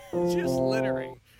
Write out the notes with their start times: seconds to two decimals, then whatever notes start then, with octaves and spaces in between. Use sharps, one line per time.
0.13 F3
0.43 C3